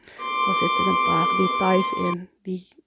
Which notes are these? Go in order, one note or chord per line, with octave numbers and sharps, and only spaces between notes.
C6 D6